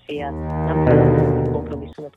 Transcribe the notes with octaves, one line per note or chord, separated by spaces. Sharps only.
D#2
B2 D3